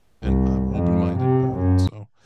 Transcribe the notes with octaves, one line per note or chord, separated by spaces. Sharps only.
C2
F2
C3
F#2